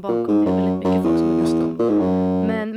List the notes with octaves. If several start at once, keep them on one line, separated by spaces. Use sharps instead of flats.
A#2
G#2
F#2
F#2
E2
A#2
G#2
F#2